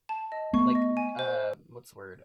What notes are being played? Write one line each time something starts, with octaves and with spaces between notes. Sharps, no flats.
A5
D#5
A3 B3 C#6
D#5
G#5
C5